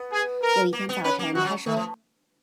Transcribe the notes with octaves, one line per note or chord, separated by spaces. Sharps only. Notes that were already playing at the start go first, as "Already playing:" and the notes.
Already playing: B3
G#4
A#4
A#3
B3
C#4 B4
A#3
D#3 F#4
F#3
D#3
F3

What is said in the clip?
有一天早晨，他说